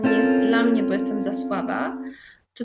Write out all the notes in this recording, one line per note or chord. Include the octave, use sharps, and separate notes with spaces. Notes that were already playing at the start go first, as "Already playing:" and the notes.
C4 C#4 F4 A4 A#4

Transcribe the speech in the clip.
nie jest dla mnie, bo jestem za słaba, czy